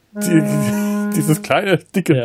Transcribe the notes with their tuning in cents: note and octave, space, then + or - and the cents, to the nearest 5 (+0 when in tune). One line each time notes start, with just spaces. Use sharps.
G#3 -10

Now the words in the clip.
die, dieses kleine, dicke ja.